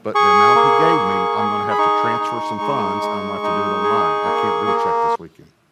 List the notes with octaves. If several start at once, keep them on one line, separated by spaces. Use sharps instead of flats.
G#4 C#6
A#3
G#4
G#4
B5
D#4 C#6
D#4
G#3
G#3
D#4
G#4
A#3
A#3